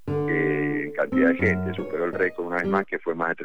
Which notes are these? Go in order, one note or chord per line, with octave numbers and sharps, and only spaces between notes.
D3
C4
F#2
C#5
D#5
G3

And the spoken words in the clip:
que en cantidad de gente, superó el récord una vez más que fue más de